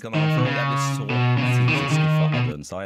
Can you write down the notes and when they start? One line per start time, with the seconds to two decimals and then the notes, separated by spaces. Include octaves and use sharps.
0.15 D#3
0.37 B2
0.46 C#3
1.10 B2
1.37 C#3
1.42 B2
1.68 D#3
1.75 C#3
1.90 D#3
2.34 B2